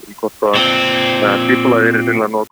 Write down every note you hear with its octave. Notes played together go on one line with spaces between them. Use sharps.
A#2 C4